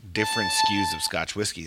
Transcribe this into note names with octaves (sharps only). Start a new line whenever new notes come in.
A5